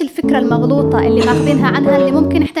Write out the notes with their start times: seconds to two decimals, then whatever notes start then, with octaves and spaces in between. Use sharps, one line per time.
0.23 A3 C#4
0.50 D#3
0.78 F#2 A4
1.04 A3
1.32 D#3
1.59 F#3
1.86 F#3 C#5
2.13 F#2